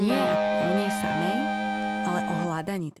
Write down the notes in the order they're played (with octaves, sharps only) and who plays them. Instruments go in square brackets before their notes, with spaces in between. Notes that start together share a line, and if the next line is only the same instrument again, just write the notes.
[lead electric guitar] F2 G#2 [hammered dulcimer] D#5 [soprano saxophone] G5